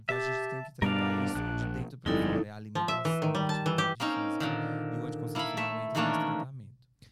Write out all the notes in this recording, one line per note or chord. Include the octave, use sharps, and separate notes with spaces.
G4 E5 A5
G2 B2 G3 D4 A#4 D5 F5
A#1 F#6
G1 F2 G3 G#3 D#4 E4 A4
F3
E5
E3
D#3
G3
A5
E3
G4
A#3 C4 C#4 D#4
A#2 D3 D#3
A#3 E4 A4 F5 B5
A3 E5
D#3 E3 A3 A#3 C#4 D4